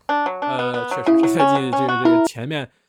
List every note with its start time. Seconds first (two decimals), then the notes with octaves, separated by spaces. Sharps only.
0.09 D4
0.26 F#3
0.42 D4
0.59 B3
0.74 B3
0.91 F#3
1.06 C#3 E4
1.23 F#3
1.40 C#4
1.55 F#3
1.73 C#4
1.89 F#4
2.05 E4 A#4